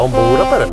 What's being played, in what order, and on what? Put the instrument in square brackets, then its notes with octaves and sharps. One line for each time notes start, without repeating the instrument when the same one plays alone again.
[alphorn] C4